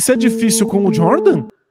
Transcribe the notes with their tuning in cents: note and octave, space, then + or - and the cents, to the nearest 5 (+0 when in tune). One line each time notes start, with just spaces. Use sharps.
A3 +45
A3 -30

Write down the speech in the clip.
se é difícil com o Jordan,